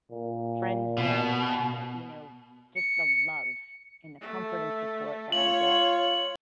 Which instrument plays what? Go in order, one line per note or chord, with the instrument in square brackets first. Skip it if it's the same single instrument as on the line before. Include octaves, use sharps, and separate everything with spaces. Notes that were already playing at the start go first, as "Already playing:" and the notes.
[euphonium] A#2
[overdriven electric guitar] B2
[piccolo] C#7
[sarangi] A3
[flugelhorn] F4 [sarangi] C#5 [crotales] F#7